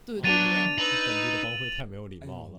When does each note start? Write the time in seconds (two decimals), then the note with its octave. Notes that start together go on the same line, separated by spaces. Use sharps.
0.24 F#3 B3 D4 A6 D#7 F7
0.78 D#4 B4 E6 F#7